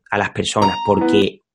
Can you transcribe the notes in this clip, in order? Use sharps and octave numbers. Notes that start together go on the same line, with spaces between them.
A#5
E3 B3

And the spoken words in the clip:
a las personas, porque,